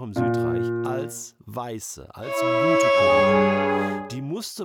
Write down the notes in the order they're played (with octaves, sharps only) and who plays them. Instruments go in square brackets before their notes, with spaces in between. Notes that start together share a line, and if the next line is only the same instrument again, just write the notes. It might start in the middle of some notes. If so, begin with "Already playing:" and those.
[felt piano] A#2
[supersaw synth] E4 [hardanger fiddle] C#5
[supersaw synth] G2 G#4